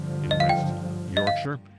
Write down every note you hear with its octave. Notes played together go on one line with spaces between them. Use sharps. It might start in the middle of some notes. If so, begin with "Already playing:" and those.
Already playing: G2 D3 F3
D#5
F5
G5
D#5
F5